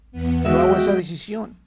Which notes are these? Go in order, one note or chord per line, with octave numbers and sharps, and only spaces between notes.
E2 B3
G#3 F#4 E5 G5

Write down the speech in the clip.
yo hago esa decisión.